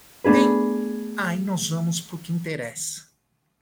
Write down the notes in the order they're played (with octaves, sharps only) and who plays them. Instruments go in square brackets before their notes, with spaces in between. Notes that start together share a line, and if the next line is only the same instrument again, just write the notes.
[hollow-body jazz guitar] A3 B3 D4 G#4 B4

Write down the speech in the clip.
Tem. Aí nós vamos para o que interessa.